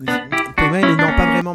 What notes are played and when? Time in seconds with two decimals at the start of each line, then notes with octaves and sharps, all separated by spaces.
0.08 B3 D4
0.32 E4 G4
0.58 D4 F#4
0.83 C#4 E4
0.99 D4
1.08 A#3 C#4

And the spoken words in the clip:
Ouais, mais non, pas vraiment.